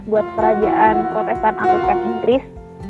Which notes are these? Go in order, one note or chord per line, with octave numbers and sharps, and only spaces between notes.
F4
F#4
E4
F4
F#4
F#4
F4